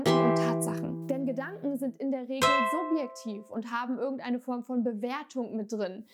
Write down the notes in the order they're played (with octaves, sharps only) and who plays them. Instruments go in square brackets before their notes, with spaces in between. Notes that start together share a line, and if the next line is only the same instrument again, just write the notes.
[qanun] E3 G4 E5 C6
[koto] C5 E5